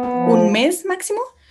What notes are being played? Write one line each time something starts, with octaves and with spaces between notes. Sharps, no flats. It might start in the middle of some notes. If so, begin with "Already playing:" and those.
Already playing: B3
F3